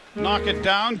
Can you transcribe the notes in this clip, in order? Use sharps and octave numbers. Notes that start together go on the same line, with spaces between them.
D#2 D#3 G#3